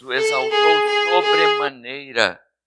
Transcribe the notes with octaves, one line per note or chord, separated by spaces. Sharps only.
A4
G#4
G#4
G#4